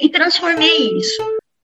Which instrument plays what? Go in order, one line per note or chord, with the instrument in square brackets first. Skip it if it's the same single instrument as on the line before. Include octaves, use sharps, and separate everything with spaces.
[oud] A4
A4